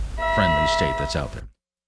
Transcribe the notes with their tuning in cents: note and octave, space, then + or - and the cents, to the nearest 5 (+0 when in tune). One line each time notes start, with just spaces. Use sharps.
E5 +0 B5 -40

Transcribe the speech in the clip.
friendly state that's out there.